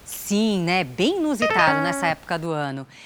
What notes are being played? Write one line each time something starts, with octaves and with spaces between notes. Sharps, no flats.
D#5
A4
D#5
C#4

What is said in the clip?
Sim, né? Bem inusitado nessa época do ano.